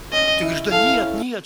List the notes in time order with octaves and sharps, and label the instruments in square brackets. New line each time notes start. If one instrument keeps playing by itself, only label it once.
[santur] C#4 [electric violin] D#5
[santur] E4
[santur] A4 [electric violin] F5
[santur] C#4